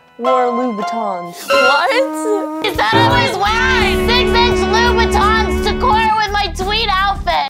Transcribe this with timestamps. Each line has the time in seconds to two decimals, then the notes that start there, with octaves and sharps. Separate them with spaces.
0.25 C#3 E5 F#5 C6
0.78 B2 G#4 F5
1.50 C#5 C6 E6 F6
1.89 D#4
2.93 A2 C3 E4
3.45 D2 F#4